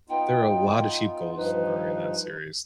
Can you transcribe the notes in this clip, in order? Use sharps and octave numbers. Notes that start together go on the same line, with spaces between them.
B3 D#4 F4 G5
G2 F3 D#4 B4